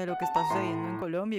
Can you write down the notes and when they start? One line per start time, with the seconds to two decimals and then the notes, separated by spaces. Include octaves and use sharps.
0.09 F#5
0.22 A5
0.36 A#5
0.50 A2 C6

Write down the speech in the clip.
de lo que está sucediendo en Colombia